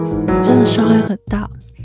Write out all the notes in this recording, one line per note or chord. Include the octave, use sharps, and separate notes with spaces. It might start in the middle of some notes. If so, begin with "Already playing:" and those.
Already playing: E3 G#3
G#2
E3 F#3
A2 G#3
E3 G#3
A3
E3
A3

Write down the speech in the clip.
真的伤害很大，